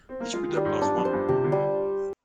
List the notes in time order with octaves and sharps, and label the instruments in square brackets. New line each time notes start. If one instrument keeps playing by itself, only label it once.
[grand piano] C4
A#3
[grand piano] G#3 [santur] F4
[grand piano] D#3
[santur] G3
[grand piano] G#2
[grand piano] G2 [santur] D4
[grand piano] F2
[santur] C5
[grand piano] G2
[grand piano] C3 [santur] G4
[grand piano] D3
[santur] G3